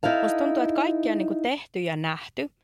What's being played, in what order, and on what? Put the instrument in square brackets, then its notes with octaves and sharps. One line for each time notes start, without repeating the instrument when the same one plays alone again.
[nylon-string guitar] D#4 E4 A4 F5 A5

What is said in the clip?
Musta tuntuu, että kaikki on niinku tehty ja nähty.